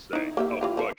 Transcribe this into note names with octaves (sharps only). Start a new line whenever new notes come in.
D#4 E4
A#3 G4 E5
E3 F4 G4
F3 A4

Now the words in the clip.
say. Oh, go ahead,